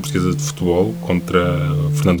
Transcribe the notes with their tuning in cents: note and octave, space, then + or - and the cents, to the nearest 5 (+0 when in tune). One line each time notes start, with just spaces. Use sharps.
D3 -10
F3 -30
D3 +0